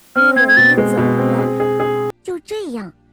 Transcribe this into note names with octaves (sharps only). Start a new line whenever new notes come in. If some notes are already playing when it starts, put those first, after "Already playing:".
C4 F6
C4 G#6
G#6
B2 A6
G#3
B2
C4
G#4
G#4
G#4